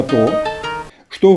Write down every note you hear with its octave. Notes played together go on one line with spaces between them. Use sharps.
G3 D#4 D#5
D4 D#4 D#5
D#3 A4 A5
D#3 A#4 A#5